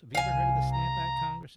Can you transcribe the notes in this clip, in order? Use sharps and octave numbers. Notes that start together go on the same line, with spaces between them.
C2 F5 G#5
A#5